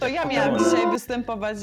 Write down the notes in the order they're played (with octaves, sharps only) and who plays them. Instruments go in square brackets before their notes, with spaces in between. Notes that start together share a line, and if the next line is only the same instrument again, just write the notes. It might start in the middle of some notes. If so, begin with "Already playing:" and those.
[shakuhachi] C#4 [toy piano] G5
[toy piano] C5
[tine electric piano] A#3 F4 [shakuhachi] E4 [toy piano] C6 E6
[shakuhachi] F5 [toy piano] B5